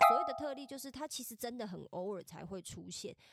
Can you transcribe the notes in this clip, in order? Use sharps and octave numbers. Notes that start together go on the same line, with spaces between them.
E5 F5 G5 G#5 D#6 E6